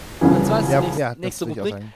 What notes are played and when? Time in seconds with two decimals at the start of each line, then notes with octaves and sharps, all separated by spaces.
0.21 C2 F2 C#3 E3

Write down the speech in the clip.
Und zwar ist Ja, die nächste, ja, nächste Rubrik.